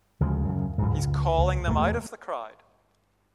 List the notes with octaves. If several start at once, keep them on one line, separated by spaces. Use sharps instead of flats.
D2 C#3 F3 G#3
F#2 C#3
F2 G#2
C#2
C#2
E1 E2 A3 A#3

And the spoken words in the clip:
He's calling them out of the crowd.